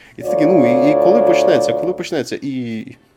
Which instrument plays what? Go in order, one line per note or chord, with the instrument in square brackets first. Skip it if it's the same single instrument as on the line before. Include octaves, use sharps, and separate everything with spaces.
[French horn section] D2 F4 C#5 D5